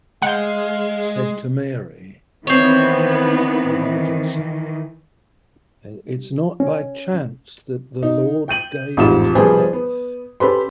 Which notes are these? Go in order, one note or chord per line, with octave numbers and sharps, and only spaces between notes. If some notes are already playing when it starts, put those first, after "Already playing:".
G#3 D#5 F5 F#5 G6
D#3 E3 B3 C4 C#5
C#4
D#4
G5 G6 D#7 F#7
A1 F2 G#2 F4 G4 E7
F3 G3 B3 G#4 C5
B3
C#4 G4 A4 B4 B5 C6